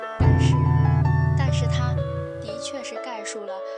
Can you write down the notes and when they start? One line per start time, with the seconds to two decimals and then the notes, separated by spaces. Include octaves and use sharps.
0.20 F2 B2 D3